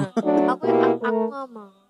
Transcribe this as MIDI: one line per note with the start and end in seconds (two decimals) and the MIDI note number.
0.22 0.49 54
0.22 0.49 57
0.22 0.49 62
0.63 0.91 47
0.63 0.91 58
0.63 0.91 64
0.63 0.91 67
1.01 1.24 57
1.01 1.24 70